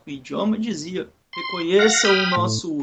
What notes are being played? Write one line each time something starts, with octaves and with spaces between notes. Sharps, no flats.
C6
F5 F#5 A#6
G5 B5 D#6 F6
A2